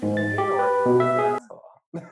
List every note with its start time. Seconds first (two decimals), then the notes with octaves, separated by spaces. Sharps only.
0.03 G#2
0.17 A6
0.38 G4
0.59 B4
0.86 B2
1.00 E5
1.19 G#4